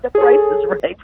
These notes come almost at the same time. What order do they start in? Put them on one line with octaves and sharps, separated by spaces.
G#4 C#5 A4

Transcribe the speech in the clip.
The Price is Right